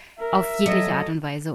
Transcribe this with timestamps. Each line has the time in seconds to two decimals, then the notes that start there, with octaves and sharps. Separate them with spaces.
0.19 A#4 E5
0.66 F#3 A4 D#5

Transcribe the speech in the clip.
auf jegliche Art und Weise.